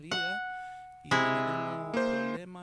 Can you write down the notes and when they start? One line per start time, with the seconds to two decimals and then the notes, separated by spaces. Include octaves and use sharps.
0.11 F#5
1.11 C3 G#3 E4
1.94 A#3 C5